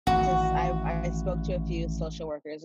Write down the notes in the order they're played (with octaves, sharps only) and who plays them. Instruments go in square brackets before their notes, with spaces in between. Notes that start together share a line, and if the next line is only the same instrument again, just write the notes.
[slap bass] A1 D#3 [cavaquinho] F#4